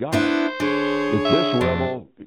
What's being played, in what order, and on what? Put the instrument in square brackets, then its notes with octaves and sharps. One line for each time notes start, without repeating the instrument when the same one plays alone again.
[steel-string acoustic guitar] B3 D4 E4 [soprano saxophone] C5
[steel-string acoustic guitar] D3 [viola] G#4 C#5
[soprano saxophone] E5
[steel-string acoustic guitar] F2 [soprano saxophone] D4